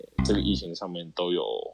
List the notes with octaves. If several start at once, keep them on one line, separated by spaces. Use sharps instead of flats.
C2